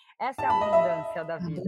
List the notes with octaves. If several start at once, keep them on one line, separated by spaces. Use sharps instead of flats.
A5
B5
D#5
E5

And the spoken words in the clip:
essa é a abundância da vida.